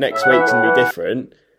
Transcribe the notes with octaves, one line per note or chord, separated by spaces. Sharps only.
A2 E5
F#5
E3 E5
F#5
A2
E3